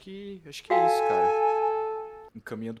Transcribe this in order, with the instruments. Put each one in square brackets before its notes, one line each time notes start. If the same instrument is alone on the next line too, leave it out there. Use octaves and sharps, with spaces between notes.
[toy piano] F#4 F5 G5 [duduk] A4 [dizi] G#5